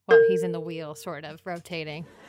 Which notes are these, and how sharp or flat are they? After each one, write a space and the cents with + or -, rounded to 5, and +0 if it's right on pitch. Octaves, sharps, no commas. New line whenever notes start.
A#4 -35